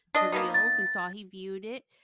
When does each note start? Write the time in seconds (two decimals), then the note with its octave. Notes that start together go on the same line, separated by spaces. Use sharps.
0.15 D4 D#5
0.32 A#3 B3 D#4
0.54 A6